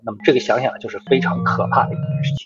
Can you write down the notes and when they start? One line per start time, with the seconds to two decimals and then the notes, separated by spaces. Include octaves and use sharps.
0.20 G#3
1.07 F3
1.20 G#2
1.36 A#2
1.65 C3
1.78 D#3
1.93 C#3
2.03 D#3
2.12 C#3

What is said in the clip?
那么这个想想就是非常可怕的一件